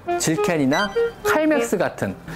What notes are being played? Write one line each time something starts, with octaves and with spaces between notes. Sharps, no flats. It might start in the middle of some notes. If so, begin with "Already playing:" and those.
F4
G#4
A#4
G#4
A#3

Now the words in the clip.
질캔이나 칼맥스 같은